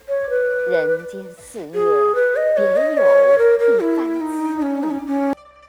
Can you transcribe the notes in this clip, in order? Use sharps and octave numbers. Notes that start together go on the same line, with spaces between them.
C#5
B4
G#4
B4
D#5
C#5
D#5
C#5
A#4
A#4
E4
D#4
C#4
D#4
C#4
C#4